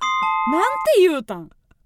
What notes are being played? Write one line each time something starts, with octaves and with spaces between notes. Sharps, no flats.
C6 D#6 C7
A5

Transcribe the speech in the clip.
なんて言うたん？